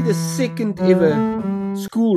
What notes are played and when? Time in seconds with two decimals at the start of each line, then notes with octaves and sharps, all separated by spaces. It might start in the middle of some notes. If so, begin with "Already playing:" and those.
Already playing: E3
0.78 F#3
1.10 A3
1.42 G3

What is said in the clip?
the second ever school